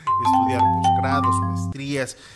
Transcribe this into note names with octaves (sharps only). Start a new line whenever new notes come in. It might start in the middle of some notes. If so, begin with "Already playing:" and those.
G2 C6
C4 A5
G5
G2
A5
F3
G2 G5
C4
D6
G2 C6
F3